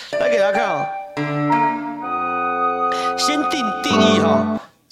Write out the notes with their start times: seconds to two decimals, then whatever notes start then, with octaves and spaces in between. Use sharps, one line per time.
0.13 D5
0.55 G5
1.17 D3
1.52 A#3
2.03 F2 F#5 D#6
3.90 G2 A3 C#6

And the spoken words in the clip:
来给大家看啊，先定定义哈，